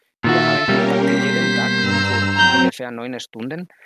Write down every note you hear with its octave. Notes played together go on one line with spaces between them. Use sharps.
A#2 D#3 F4 F#4 A4 E5
B2 G3 A#3 C#4 G4 A#4
C5 B6
G2 A#5 E6
F#3 C4 A#5 G6